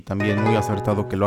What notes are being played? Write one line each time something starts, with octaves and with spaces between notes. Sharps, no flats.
B2 D#5
D5
B2 B4
G#4
B2
B2
B2